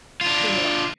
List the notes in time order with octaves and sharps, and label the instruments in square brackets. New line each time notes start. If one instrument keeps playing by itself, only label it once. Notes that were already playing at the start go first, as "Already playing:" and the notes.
[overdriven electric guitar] D4 F4